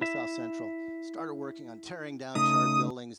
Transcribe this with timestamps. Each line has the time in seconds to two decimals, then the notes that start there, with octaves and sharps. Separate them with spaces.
0.01 E4 E5
2.35 C#3 A3 D#4 D#6